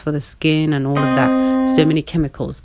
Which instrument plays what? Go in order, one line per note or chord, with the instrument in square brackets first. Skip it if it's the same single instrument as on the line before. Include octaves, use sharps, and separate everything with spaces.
[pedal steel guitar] C4 D#5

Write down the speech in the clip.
for the skin and all of that. So many chemicals.